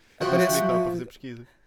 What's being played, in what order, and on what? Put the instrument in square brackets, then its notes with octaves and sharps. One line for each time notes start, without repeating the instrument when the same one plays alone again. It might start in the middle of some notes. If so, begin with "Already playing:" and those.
[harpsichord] F3 [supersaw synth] F#4 F#5 G5 [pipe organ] E5 C#6